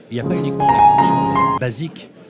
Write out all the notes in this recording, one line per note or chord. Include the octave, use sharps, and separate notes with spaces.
C#3 F3 G#3
G#5
A#5
G#5
C#3 F3 G#3 A#5
C6